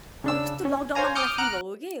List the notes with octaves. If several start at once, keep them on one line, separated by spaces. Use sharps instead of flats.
C#3 D4 E6
C#4
C5 C#5 F5 G#5 A#5
D6 D#6 F6 G6 C#7
F#5 A#5 F6 F#6 D7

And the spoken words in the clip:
अब कस्तो लकडाउनमा मलाई फिल भएको कि?